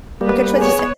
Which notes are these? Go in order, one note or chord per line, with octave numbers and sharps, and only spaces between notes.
G3 A#3 B3 B4
B3 G#4 C#5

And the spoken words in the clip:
Donc elles choisissaient.